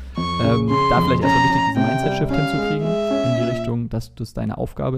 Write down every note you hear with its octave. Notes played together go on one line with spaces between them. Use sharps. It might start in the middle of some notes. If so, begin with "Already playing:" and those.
F2 C#6
C#3
C#3 C6
F2
C#4 A#5
C#4
C3 G5
G3
C#4 F5
G#3
G#3 E5
C#4
A#2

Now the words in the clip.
Ähm, da vielleicht erstmal wichtig, diesen Mindset-Shift hinzukriegen in die Richtung, dass das deine Aufgabe